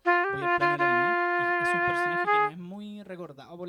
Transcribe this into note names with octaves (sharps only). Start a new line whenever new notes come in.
F4
G4
F4
F4
F4
G#4